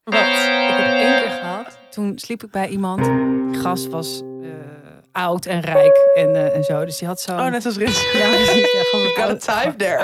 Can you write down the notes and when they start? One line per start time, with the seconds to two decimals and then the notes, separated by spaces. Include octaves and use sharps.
0.12 B3 C5 C#5 F5 G5 A#5
2.98 C3 A#4
5.75 C#5
7.88 B4